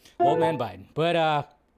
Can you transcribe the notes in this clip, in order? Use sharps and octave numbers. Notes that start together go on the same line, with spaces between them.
F4
A4
B4
A5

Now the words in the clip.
old man Biden. But uh,